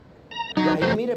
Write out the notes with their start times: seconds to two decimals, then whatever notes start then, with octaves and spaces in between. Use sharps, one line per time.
0.31 A#5
0.57 F#3 D#4
0.82 F2 C3 F#3 C5